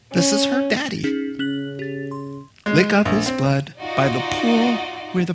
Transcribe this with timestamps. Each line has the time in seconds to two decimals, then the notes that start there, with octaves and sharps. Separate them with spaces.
0.13 C#4
1.04 C#4 D#4 G#4
1.39 C#3 C#4 F#6 F#7
1.79 G4 A6
2.11 C6
2.66 G#3
3.05 A#1
3.26 C4
3.80 D#4 F4 F#4 D5 D#5